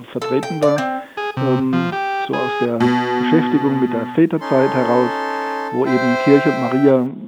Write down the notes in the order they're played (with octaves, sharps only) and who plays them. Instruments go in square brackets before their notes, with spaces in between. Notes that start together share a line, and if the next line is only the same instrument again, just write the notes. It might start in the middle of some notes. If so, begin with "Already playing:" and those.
[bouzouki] A4
G5
D5
C4
[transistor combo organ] G#4
C3
F3
G4
G#4
[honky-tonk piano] B2
[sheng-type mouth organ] C#4 D#4 C6 [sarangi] A4
[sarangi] C5 [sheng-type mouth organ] E5 G5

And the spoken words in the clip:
vertreten war, ähm, so aus der Beschäftigung mit der Väterzeit heraus, wo eben Kirche und Maria